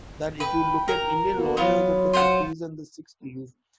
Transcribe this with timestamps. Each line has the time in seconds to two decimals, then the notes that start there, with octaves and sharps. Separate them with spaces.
0.40 B4 G5
0.88 A#4
1.34 A#3 B3 F#4
1.57 F#3 B3 F4
2.13 F4 C5 F#5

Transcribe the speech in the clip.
that if you look at Indian lawyers of the 50s and the 60s,